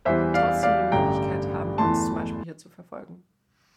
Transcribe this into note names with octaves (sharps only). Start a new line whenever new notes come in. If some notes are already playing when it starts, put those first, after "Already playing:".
E2 E3 G3 C5 E5
D5 F5
D5 F5
A1 G2 D3 G3 G5 A#5
E2 E3 A3 A5 C6